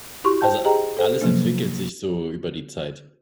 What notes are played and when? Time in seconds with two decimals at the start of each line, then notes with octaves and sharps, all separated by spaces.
0.24 E4 F#4 G4 C6 C#6
0.41 C5 G5 A5 G6
0.65 G4 G#4 D#5 G5 A#5
0.97 A4 C5
1.21 C3 F3 F#3 A#3 D4